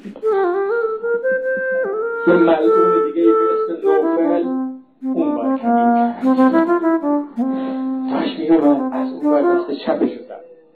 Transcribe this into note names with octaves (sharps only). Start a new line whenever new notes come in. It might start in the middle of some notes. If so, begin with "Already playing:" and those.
A4
G4
F4
G4
A#4
A4
A#4
C5
C5
G4
A4
A#4
A4
A4
G4
E4
D4
C4
C4
C4
D4
C4
A#3
C4
C4
E4
F4
E4
D4
A#3
C4
D4
C4
C4
D4
F4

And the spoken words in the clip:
یه ملعون دیگه به اسم نوفل اون بار کمین کرد. تاش میومد از اون بر دست چپش زد.